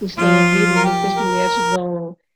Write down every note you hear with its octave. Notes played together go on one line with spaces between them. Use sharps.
F3 F4
A#4
G4
A#4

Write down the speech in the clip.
nos estão a ouvir e muitas mulheres vão,